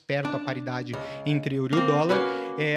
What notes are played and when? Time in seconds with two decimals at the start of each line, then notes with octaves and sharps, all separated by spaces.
0.25 D4
0.93 C#2
1.73 A#3 C4
2.09 A#3 C#4 F#4 B4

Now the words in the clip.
perto a paridade entre euro e o dólar. É,